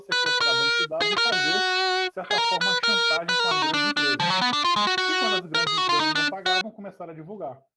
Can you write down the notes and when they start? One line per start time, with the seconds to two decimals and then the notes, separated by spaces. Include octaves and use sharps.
0.12 B4
0.26 B4
0.41 A#4
1.01 G#4
1.18 A#4
1.32 F#4
2.31 G#4
2.38 A#4
2.61 B4
2.83 A#4
3.29 B4
3.40 A#4
3.51 F#4
3.62 D#4
3.74 D4
3.97 D4
4.20 F3
4.30 F#3
4.41 B3
4.53 D4
4.64 F4
4.76 G#3
4.87 F#4
4.98 F#4
5.55 A#4
5.67 G#4
5.78 F#4
5.89 F4
6.00 D#4
6.15 D4
6.46 F#4